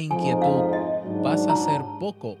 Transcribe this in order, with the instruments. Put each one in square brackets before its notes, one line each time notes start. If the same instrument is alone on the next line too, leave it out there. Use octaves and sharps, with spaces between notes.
[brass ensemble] F2 F3 G#3 D#4 [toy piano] G#5
[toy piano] F5
D#5
[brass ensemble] G#2 F#3 D4
[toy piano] A#5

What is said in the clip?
inquietud pasa a ser poco